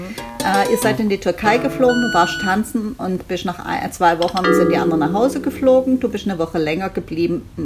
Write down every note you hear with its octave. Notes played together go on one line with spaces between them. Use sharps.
A#2
D4
B4
B4
C3
D3 E3 C#4
F#6
F#3 D4 D#4 F4 G#4 B4